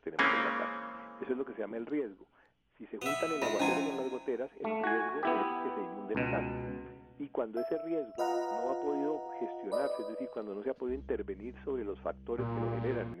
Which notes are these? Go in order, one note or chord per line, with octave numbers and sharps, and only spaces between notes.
C#3 E3 G#3 A#3 C4 C#4
B3 E5
G#3 F4 E5
F3 C#4 E4 F#5 G#5
A3
F#4 G#5
B3 E4 G4
C#2 B2
E5
F4 B4 D#5 F5 F#5 A#5
B4 D5 D#5
C2
A#2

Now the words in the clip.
tenemos en la casa. Eso es lo que se llama el riesgo. Si se juntan el aguacero con las goteras, el riesgo es que se inunde la casa. Y cuando ese riesgo no ha podido gestionarse, es decir, cuando no se ha podido intervenir sobre los factores que lo generan, en